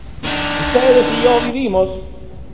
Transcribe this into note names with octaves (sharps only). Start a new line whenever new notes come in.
D#3 D4